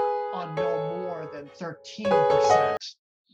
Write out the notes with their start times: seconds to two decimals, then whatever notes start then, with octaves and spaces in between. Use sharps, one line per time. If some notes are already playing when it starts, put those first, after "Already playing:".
Already playing: G#4 B4
0.57 A4 C#5
2.05 C#5
2.11 G#4 B4
2.30 A4 C#5
2.44 G#5
2.50 D#5 F#5